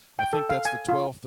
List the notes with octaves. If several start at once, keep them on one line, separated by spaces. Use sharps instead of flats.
G5
A4
F5
G#5
F4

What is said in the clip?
I think that's the 12th